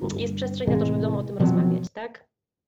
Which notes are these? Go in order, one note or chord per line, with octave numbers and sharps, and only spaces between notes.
G1
A2 C3 E3 G#3
B2 F3 F#3 C4